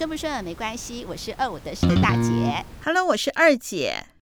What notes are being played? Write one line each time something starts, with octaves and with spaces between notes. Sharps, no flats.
F2
F3
F#2
C3
A#2